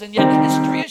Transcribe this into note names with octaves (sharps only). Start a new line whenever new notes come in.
D#3 G3 C4 D#4 G4